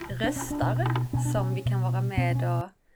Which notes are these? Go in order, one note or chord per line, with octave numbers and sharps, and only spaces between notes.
B2
D4
C#4
D4
B2
B2 C#4
D4
C#4
B2
B2 C4
C4
C#4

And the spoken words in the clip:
röstar som vi kan vara med och